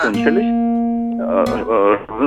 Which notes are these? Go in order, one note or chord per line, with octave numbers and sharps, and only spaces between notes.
A#3
B3